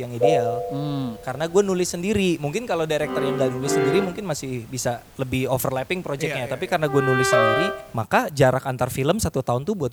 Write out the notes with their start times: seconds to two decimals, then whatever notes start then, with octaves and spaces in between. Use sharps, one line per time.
0.20 A#4 B4 D5 E5 F5
3.03 G3 B3 C4 G4
3.64 D3 E3 B3 G4 F5
6.88 G4
7.32 C#5 D#5 E5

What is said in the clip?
yang ideal. Hmm. Karena gue nulis sendiri. Mungkin kalau director yang nggak nulis sendiri mungkin masih bisa lebih overlapping projectnya. Iya, iya, Tapi karena gue nulis sendiri, maka jarak antar film satu tahun tuh buat